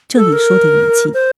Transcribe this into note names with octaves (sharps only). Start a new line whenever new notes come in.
A4
A#4
C5